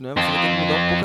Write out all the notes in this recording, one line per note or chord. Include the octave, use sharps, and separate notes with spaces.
F2 C4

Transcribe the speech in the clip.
né? Você vai ter que mudar um pouco